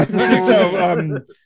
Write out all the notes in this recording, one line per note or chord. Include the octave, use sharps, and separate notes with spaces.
F#3